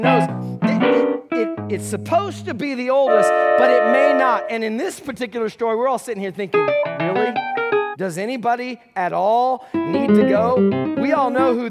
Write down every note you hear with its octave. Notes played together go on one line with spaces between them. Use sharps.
E3 C4 C5 E5 G#5
B1
F3 A3
B3 C#4 D4 G4 A#4 B4
E4
G#2
D4 F4 A4 D5 D#5
G#4
D5
E3
E3
B3
G5
A#4
G#4
E4
C#4
G#3
C4
F2
G3
C3
D#4
C#4
C#4
E4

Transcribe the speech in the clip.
knows it, it, it, it's supposed to be the oldest, but it may not. And in this particular story, we're all sitting here thinking, really? Does anybody at all need to go? We all know who